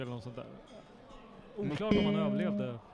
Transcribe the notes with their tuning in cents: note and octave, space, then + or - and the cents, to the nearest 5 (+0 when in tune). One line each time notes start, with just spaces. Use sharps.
G#3 -25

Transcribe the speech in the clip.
eller något sånt där. Oklart om han överlevde.